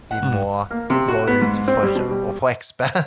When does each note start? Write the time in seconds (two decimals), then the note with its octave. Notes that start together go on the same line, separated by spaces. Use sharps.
0.11 F#5
0.71 A#3
0.90 C3
1.08 F#4
1.27 B3
1.41 G#2
1.68 C4
1.83 G3
1.95 B2
2.11 G3